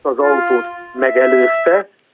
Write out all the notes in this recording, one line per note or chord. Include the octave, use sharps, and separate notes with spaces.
F4
E5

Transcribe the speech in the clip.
az autót megelőzte,